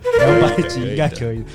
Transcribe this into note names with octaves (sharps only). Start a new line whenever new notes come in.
B4
A#4
D5
F4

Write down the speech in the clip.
两百集应该可以。